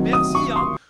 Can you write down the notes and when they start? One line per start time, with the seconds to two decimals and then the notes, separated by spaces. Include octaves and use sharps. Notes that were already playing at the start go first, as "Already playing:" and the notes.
Already playing: D#3 F#3 C4
0.13 D#6
0.35 C#6
0.56 C6